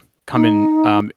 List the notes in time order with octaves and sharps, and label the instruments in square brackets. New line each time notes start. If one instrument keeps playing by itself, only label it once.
[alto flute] D#4